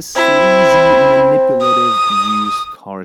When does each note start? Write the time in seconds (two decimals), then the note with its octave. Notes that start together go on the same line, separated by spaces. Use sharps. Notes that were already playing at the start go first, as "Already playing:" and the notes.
0.16 C4 E4
1.62 D#6